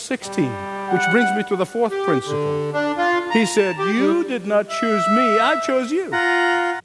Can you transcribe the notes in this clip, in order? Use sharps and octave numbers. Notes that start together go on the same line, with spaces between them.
G3
F#5
G4
D3
D4
F4
A#5
A5
G4
G3
E5
F4 F#5 A#5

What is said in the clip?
16, which brings me to the fourth principle. He said, You did not choose me, I chose you.